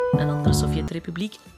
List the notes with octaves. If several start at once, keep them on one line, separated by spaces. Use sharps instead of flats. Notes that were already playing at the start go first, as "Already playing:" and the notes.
Already playing: B4
D3
D2